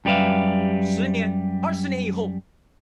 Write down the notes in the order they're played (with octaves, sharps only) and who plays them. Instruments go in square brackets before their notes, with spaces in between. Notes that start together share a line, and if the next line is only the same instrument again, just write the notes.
[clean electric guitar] F#2 G3 G4 B4 E5 F5